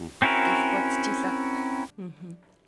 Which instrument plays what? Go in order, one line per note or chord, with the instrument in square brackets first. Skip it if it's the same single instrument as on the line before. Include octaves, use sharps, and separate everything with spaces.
[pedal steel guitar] C4 C#4 E4 F#4 A#4